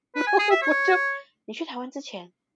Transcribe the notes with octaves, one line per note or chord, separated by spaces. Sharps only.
B4
G#5
G#4
E5
C#5